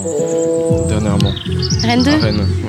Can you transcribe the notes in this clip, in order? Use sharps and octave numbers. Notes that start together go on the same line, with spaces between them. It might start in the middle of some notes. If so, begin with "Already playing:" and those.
E3
D3
E3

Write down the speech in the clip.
hein. dernièrement. Rennes 2 À Rennes,